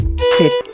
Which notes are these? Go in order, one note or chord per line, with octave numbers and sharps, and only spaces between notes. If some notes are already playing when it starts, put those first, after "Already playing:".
B4